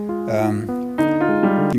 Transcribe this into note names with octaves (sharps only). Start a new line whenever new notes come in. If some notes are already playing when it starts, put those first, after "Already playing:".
Already playing: G#3
F4
F4
B3
D3 D#4
F4
G#3
G3
D3